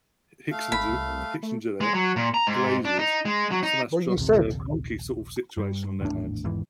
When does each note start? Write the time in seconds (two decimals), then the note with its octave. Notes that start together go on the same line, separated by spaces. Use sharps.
0.51 A3 F5
0.72 G#1 B5
0.89 C2
1.43 A3
1.81 G#3
1.94 F#3
2.16 A#2
2.34 A#5
2.47 G#2
2.85 D4
2.99 D#4
3.25 G#3
3.51 F#3
3.63 D#4
4.17 A#1 D#2 C3
5.57 G2 G3
6.01 G#1 E2 A2 D4
6.44 G#1 E2 G#2 E3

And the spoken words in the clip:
Hicks and Hicks and Gillett Glaziers. So that's Well, you just said- a clunky sort of situation on their hands.